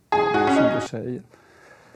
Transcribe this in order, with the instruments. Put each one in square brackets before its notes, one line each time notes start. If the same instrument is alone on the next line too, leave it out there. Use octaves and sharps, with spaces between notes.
[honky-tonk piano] G#4
F#4
C#4
D#4